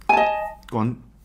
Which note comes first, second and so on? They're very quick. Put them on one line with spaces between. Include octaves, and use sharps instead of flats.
G#5 A5 D#5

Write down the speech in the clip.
广